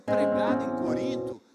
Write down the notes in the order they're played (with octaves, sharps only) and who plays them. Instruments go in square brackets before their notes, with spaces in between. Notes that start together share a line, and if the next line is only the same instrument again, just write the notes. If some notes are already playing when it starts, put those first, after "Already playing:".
[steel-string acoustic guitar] G#3 [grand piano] C4
[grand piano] C#4
C4
[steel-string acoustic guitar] E2 [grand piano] C#4
[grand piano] C#4
[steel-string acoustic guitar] B2 [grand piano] C4